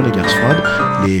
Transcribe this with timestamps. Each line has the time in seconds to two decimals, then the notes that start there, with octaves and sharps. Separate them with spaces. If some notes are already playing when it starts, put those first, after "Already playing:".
Already playing: G2 F3 A3
0.23 A2 G3 D4 A#6
0.37 A6
0.50 G6
0.65 F6
0.78 C3 G3 D4 D#6